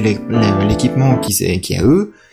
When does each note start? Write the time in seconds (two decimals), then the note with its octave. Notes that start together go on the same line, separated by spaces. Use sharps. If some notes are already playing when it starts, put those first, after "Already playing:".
Already playing: C3 G3 A#3 D4
0.33 E3 A3 D4 F4 A4
1.10 D3 A3 E4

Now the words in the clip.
l'é- l'é- l'équipement qui, qui est à eux,